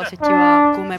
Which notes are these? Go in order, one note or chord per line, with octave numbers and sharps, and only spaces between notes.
D4